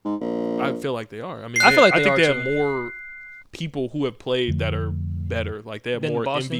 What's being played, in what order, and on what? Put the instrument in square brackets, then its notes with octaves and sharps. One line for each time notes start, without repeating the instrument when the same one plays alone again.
[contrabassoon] G#2
A#1
[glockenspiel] F#6 C7
[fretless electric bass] F2 D3 F3 A3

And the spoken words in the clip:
I feel like they are. I mean, I they- feel like I think are they have more people who have played that are better. Like they have Than more Boston?